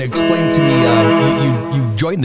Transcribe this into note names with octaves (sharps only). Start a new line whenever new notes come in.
E3 G#3